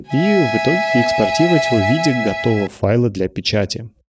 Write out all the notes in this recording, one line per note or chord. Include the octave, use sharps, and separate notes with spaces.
E5 G#5